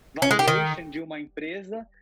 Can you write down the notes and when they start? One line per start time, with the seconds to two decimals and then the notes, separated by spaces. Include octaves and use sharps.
0.22 C#4
0.31 G#3
0.39 G4
0.48 D#3